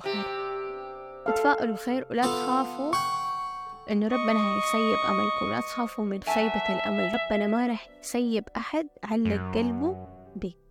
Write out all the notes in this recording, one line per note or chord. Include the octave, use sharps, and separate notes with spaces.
C3 G4
A4 F5
B3 F4 A4
F#5 G5 C#6
D#5 C#6
F#2 E5 G#5 A5
F#2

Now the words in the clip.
خير تفاءلوا خير ولا تخافوا إنه ربنا هيخيب أملكم. لا تخافوا من خيبة الأمل. ربنا ما راح يسيب أحد علق قلبه بيه